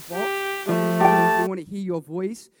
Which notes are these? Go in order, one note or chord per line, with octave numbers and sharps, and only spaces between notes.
G4
F3 A3
G4 G5 A5